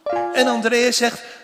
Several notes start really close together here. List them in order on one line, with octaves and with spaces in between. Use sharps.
D5 F5 F4 G#5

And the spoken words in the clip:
En Andreas zegt,